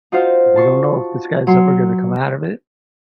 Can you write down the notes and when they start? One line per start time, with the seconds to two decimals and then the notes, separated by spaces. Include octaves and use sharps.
0.12 D#4 F4 F#4 C5 F5
0.56 A5 C6 C#6
1.47 F#3 C6